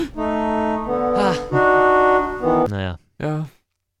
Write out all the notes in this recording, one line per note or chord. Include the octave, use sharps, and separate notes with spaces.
A3 D#4
D3 B3
D4 D#4 F#4
D#3 E3 B3